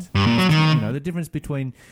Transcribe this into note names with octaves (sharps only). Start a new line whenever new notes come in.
G2
A#2
F#3
D#3